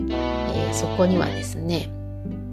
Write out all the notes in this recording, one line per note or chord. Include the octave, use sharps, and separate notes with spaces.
B2 A3
B3
A3
A2 A3
B3
A3
G2 F4
E4
F4
D5